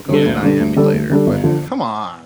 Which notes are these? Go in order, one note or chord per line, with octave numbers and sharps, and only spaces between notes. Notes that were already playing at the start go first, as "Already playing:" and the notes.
D3 G3 D4 A4
D2
D3 G3 D4 A4
D2
D3 G3 D4 A4
D2
D3 G3 D4 A4
G1
D3 F3